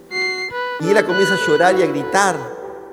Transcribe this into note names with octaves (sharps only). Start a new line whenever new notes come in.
F#4 C7
B4
D4 A4
B4 F#6
E4 F#4
B4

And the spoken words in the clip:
e ela começa a chorar e a gritar,